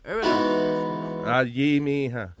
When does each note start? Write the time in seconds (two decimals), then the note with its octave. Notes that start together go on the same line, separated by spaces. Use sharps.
0.22 G#2 E3 B3 D#4 F#4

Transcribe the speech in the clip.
¿Es verdad? Allí, mi hija.